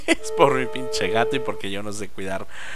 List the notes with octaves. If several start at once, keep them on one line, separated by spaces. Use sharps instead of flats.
A4 D#5